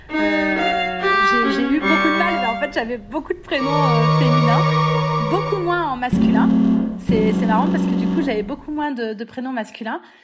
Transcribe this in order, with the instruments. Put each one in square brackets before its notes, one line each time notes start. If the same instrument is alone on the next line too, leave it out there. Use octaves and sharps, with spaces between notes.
[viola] D#4
F5
G4
C#4
G3 C#6
F5
[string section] D#3 A#4 B4 C#5 C#6 D6
[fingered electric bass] F#3 A3 C4
F#3 G#3 C#4